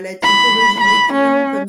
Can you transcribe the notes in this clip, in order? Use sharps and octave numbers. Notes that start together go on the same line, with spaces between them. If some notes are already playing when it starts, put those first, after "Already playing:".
B5
B5
C#4